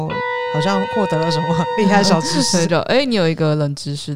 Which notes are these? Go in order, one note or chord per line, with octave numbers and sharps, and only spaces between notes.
B4 A#5